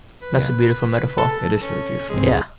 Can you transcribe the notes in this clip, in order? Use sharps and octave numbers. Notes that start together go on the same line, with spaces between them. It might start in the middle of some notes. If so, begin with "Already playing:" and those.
B4
A4
C#4
G#1 C#2 G#3 C4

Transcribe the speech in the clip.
That's Yeah. a beautiful metaphor. It is really beautiful. Yeah.